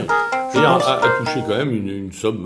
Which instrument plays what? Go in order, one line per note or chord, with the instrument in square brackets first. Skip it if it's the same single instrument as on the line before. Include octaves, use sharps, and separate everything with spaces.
[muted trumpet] G#4 [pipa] A#4
[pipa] C4
[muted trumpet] A#4 [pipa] D5
[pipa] D5
[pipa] A#4 [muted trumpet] C5
[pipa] D#3